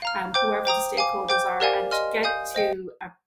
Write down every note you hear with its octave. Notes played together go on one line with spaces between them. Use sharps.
F5 A#5 F6
C5 G5 D6 G6
C5 G5 A#5 D#6
F5 G#5 D6
C5 G5 D6 G6
G4 A#4 D5 F5 G#5
D#5 G#5 C6 F6
F5 G#5 D#6 G6
C5 D#5 G5